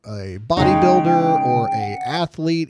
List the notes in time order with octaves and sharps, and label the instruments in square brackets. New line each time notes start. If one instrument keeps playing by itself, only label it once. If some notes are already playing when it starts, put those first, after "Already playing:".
[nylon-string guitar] C#3 G#3 D#4 [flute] G5
[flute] F#5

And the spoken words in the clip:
a bodybuilder or a athlete